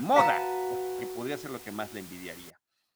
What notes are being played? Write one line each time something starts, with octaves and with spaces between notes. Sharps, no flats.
F#4 B4 F5 A5 A#5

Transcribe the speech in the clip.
moda, que podría ser lo que más le envidiaría.